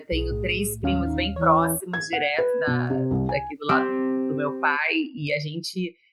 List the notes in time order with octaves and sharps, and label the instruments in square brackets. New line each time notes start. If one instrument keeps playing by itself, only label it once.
[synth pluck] B1 [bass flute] G#4
[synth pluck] A2
[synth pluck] D#2 C#4 F5 [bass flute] G3
[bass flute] D#4
[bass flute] E3 [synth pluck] C#5
[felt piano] G#6
F#5
B4
B2
C3
C2
G#5
[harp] C4 G4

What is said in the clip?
Tenho três primos bem próximos, direto da, daqui do lado do meu pai, e a gente